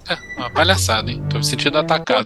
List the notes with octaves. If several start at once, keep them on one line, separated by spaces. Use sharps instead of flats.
B6
F#2
G1
D3
E3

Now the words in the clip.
É, uma palhaçada, hein? Tô me sentindo atacado.